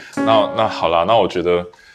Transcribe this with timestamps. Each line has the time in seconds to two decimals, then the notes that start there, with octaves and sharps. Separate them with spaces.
0.17 C#4